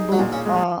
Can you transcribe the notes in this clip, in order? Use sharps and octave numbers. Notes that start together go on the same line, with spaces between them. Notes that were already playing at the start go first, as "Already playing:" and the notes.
Already playing: D#4 G#4
F#3
A#2
C#3
G#3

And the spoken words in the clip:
Bung eh,